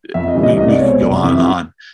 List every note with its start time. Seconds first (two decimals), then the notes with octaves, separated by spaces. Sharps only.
0.14 F2 E5
0.28 D#5
0.35 C#3 E3 G3
0.43 D#5
0.57 C2 D#5
0.69 D5
0.79 B2 G#3 C#5
0.90 C5
1.01 F1 D5
1.23 F2 C3 E3 E5
1.37 E5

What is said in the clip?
we we could go on and on.